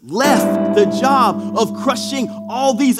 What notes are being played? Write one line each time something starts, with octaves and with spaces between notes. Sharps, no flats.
G#2 G3 B3 D4 E4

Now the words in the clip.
left the job of crushing all these